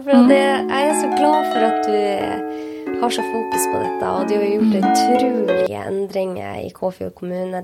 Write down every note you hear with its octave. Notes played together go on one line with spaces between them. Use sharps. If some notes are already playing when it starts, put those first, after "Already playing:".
A3 D#4 F#4
A5
A3 D#4 F#4 G#5
F#5
E5
E5
D#4 A4 F#5
D#4 A4
C#4 F#4 A4
A5
C#4 F#4 A4 A5
G#5
A3 C#4 E4 A4
A3 C#4 E4 A4 F#5
B4
F#4 A4 C#5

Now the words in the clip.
For mm. det, jeg er så glad for at du har så fokus på dette. Og de har gjort mm. utrolige endringer i Kåfjord kommune.